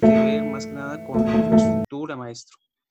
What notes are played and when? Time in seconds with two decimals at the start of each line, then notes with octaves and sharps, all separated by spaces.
0.02 A3
1.14 A3
1.33 A3
1.52 A3